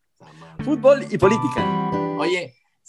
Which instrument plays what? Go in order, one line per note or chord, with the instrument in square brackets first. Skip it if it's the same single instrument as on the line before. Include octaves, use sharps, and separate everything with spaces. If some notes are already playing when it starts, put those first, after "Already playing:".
[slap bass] D3 A3
[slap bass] B2 D3 [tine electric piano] A5 B5 D6
[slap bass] E3 F3 [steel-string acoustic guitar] G3 C4 F#4 [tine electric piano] B5
[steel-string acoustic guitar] D4 G4 B4